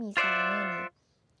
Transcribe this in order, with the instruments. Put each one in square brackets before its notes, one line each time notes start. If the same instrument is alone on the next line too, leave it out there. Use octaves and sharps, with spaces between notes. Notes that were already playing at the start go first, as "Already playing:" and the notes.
[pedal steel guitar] F4 C5 D5 E5 F#5